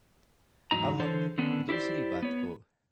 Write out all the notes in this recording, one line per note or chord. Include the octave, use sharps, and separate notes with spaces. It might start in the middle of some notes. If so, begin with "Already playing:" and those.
E2 G#2 F3 F#3 D#4 A#5
D3 E3 G#4 A4 C5 C#5
D3 D#3 B3 C#4 D4 A4
E4 G4 A4 C5 D5
B3 C#5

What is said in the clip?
اب ہم دوسری بات کو